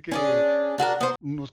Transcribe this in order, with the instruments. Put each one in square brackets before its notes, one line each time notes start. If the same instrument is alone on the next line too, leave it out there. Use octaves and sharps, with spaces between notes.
[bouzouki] C#4 D4 G#4
D4 F#4 G#4 A#4
B3 C5